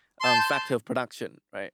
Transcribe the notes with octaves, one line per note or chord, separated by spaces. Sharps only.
A5 C6 G6